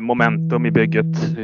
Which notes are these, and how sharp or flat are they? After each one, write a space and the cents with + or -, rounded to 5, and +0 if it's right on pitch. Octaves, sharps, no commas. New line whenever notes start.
E3 -25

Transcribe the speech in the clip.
momentum i bygget.